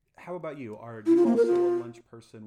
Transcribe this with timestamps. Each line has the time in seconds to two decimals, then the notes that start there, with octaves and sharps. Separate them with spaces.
1.06 E4
1.16 F4
1.26 A#3
1.36 A#4
1.46 F4